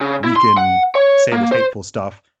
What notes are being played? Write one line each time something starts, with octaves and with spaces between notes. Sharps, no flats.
C#3
E4
C6
F#5
C#5
A#3
C5